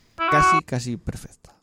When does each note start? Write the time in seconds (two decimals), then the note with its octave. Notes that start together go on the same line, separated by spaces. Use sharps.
0.19 E4
0.28 F#4